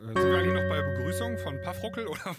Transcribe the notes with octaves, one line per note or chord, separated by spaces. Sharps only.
F#2 F#3 C#5 G6 A#6